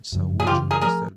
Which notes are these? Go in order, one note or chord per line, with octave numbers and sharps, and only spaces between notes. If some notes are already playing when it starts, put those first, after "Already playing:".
F#2 C#3 F3
G#4
F#2 C#3 E3 F4 G4
G#4 A#4
F3 A3 G#4 A#4